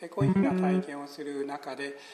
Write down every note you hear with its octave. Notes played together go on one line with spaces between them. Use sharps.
C#3
F#3
G3
C#4
F#3